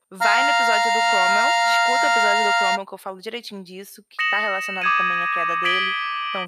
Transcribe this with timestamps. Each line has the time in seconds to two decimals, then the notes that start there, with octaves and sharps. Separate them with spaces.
0.21 F5 A#5 F6
4.19 D#6 A#6 C#7 E7 F#7
4.82 D6 D#6 G6 G#6 C#7 D#7
5.64 D#6 G#6 B6 D7 F#7 G7